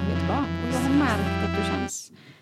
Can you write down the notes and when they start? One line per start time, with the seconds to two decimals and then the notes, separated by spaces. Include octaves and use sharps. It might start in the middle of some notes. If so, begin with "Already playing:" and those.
Already playing: F2 C#3
0.15 E3
0.43 F2 E3
0.70 C#3
0.98 G3
1.26 E4
1.53 G3